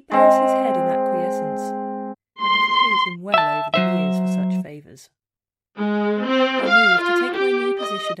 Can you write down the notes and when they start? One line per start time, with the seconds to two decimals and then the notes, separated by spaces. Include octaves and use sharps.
0.11 G#3 C4
2.43 C6
3.34 E5 A5
3.74 F#3 C5 E5
5.78 G#3
6.25 C4
6.64 F5
6.99 F4
7.33 G4
7.79 D#5